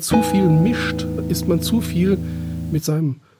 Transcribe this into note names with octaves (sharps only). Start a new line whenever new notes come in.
E2 A2 D#4 B4 G#5